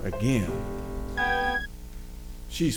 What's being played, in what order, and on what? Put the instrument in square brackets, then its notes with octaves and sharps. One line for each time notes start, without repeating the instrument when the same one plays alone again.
[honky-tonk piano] C5
F1
[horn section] B3 G5 [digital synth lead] G#6